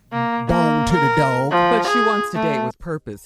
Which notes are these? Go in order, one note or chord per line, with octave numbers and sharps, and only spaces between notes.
A#3
A#3
A#4
F3
G#4
A3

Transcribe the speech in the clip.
bone to the dog. But she wants to date with purpose.